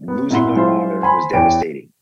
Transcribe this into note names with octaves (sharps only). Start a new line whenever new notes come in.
B3
G#1 A#2 E4 F#5 C6 G7
F#3 G#3 E4 F4 C5
C5 G#5 B5 C6
E2 D4 E4 C#5 G5 D7